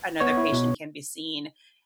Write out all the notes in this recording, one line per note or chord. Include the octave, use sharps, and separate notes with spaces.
B3 C#5
E4
B2